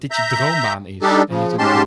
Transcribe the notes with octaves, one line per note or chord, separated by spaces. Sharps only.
E5 A#5 G6
G3 D4 D#4 G4 A4
C#3 F3
G#2 G#3 C#4 G4 A5 C6